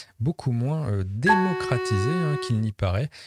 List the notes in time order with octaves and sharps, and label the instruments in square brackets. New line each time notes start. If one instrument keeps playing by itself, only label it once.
[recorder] F#4 [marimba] A5 G#6